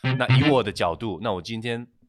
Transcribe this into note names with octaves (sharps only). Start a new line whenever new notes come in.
C3
C3
D3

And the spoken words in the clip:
那以我的角度，那我今天